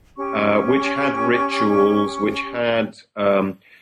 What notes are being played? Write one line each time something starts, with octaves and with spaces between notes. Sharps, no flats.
C#4 G4 C#6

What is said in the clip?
uh, which had rituals, which had um,